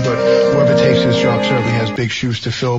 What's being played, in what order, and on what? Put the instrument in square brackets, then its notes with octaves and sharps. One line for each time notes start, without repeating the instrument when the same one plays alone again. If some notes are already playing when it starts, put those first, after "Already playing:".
Already playing: [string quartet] C3 G3 C4 [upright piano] C5 D#5
[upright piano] D5
A#4
C5
[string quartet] C3 F3 A#3 [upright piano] D5
[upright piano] A#4
C5
A#4
[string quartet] G#3 D4 G#4 [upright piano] C5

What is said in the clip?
But whoever takes his job certainly has big shoes to fill.